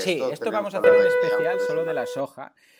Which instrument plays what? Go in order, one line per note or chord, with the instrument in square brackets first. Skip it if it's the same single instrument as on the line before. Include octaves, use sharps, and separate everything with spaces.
[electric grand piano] B4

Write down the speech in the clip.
Sí, esto vamos a hacer un especial solo de la soja